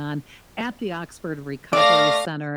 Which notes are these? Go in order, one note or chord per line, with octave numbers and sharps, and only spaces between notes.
A3 D5 F5 A#6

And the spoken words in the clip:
on at the Oxford Recovery Center.